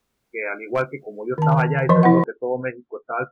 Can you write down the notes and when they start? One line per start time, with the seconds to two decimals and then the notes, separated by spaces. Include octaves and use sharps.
1.38 D#3 A5
1.89 E3 F3 D#5 C6
2.03 E4 F#5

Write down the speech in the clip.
que al igual que como yo estaba allá y sabiendo que todo México estaba al